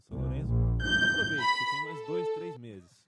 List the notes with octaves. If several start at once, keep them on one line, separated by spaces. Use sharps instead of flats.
C2
A#1
G6
B5
A4